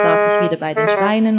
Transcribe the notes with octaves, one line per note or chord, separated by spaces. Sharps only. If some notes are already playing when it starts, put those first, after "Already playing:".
Already playing: G#3
A3
G#3
G3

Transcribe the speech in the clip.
saß ich wieder bei den Schweinen